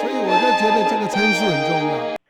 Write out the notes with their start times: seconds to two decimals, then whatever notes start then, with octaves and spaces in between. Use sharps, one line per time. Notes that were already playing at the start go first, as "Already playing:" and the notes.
Already playing: C4 D#4 G#4
0.28 A5
1.15 A#3 D#4 G#4 G5